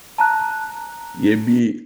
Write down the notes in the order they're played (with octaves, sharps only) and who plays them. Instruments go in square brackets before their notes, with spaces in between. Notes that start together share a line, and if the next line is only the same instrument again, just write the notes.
[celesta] A5 A#5 F#6